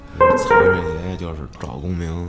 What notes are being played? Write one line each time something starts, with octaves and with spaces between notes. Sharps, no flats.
C5
A#4